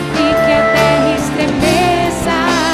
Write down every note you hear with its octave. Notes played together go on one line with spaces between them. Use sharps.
E5